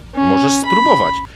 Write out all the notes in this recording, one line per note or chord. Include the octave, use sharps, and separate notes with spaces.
C#4
B5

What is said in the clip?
Możesz spróbować.